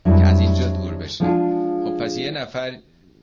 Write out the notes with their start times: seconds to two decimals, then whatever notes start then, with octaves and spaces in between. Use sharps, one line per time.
0.05 F2 F#3 G3 D4 E4
1.20 F3 G#3 B3 D4 F4 G#4